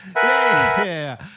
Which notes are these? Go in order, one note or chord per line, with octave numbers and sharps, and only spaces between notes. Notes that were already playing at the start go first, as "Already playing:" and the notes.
A#4 B4 E5 F#5 G#5 B5